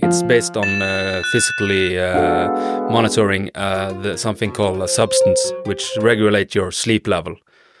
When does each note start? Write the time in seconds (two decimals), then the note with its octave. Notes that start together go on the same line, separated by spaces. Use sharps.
0.02 F3
0.63 A6 E7
1.23 F#6
2.14 G#3 B3 D4 F#4 A4 F5 F#5
3.75 F#4
3.90 F4
4.13 A#3
4.45 B2
4.63 D#4
4.74 F3
5.01 C5
5.21 A#4
5.44 F#3
5.65 G4
5.83 C5
6.00 C#3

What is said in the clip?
It's based on uh, physically uh, monitoring uh, the, something called a substance, which regulate your sleep level.